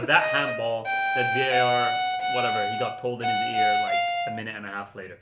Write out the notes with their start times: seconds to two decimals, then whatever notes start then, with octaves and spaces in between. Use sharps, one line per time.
0.19 D#5
0.86 G5
1.53 F#5
2.21 F#5
3.21 F#5
3.55 F#5
3.89 F5